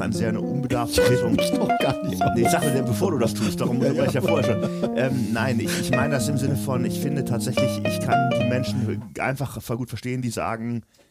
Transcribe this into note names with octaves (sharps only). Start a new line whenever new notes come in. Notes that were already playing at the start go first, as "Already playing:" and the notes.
Already playing: F#2
F3
B3
D4
F#2 B4
F3
D5
B3
F5
D4 D#5
F#2
F5
F3
F5
A#3 D#5
G#2
G#2
F3
A#3
G#2
G#2 D5
D#5
D5
F3
A#3
G#2
G#2
F3
A#3 D#5
G#2
G#2
F3
A#3
G#2
G#2 D5
F3 D#5
A#3 F5
D5
G#2 D#5
G#2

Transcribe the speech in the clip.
eine sehr eine unbedarfte Äußerung. ich noch gar nicht Nee, ich sag nur, bevor du das tust, darum ja, ich ja vorher schon. Ähm, nein, ich, ich meine das im Sinne von, ich finde tatsächlich, ich kann die Menschen einfach gut verstehen, die sagen,